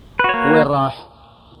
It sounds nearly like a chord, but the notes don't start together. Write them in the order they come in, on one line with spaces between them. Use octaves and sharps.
B4 F#4 C#5 A#3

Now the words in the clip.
وين راح؟